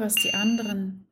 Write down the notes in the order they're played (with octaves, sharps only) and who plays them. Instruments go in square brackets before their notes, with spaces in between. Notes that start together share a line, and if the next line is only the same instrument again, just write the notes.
[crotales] F7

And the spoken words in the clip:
was die anderen